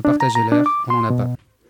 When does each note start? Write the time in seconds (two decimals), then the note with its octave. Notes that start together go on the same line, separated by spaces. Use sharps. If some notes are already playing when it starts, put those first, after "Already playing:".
0.05 D4
0.20 A#5
0.35 A#5
0.52 D4
0.66 D6
0.90 C6
1.10 B2